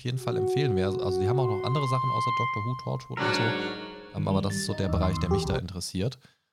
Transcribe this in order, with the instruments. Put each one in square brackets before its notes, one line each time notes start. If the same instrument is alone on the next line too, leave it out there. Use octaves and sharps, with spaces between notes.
[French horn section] F#4
[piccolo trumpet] C6
[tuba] G#2 [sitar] F#3 D4 F#4 [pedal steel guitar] A#4 C#5
[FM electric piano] D#3
G3
A6
D#4
E2
C6
E2
G4
C2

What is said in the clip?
jeden Fall empfehlen. Also die haben auch noch andere Sachen außer Doctor Who, Torchwood und so. Ähm, aber das ist so der Bereich, der mich da interessiert.